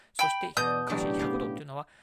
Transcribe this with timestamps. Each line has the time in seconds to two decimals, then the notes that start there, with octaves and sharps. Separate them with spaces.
0.19 G5 B5
0.57 E2 B2 D5 D#6 G6
0.89 A2 C#3 E3 F#3 D4 G4
1.19 B3 F5